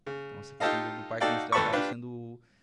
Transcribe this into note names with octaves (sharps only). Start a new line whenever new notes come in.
C#3
D#4 F4 G4 A4 D#5 F5
D#4 F#4 A4 D5 F5 G5
G#1 A4 B4 A5 B5 C#6
D4 F4 G4 B4